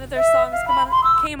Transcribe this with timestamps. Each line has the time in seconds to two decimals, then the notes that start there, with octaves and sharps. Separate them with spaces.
0.16 E5
0.52 F5
0.68 B5
0.91 C6
1.04 E6